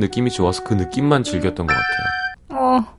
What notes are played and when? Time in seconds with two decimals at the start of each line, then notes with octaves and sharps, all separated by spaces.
0.10 F#4
1.25 D4
1.69 F#5 E6 G6 A6 D7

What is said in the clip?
느낌이 좋아서 그 느낌만 즐겼던 것 같아요. 어,